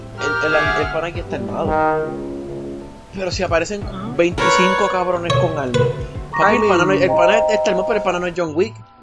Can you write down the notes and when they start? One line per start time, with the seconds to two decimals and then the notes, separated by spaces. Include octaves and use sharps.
0.19 G4 A#4 F6
0.51 G#4 E5 F#5 D6
1.28 G3
1.66 D#3
2.00 C#2
2.45 C#2
4.38 A#4 B4 C#5 D5
5.30 C#5
5.74 B4
6.32 A#5 C#6 D6 A#6
7.06 C5 D#5 G5 A#5